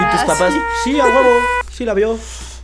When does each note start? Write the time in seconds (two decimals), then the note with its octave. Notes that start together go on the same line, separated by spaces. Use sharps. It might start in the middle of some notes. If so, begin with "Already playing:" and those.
Already playing: G#4
0.26 A#4
0.94 B4